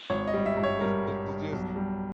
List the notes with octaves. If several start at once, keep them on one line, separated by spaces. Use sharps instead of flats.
G#1 C#5
D#5
G3
E5
G2
C#5
G3 A#4
G2
G2
B1
G3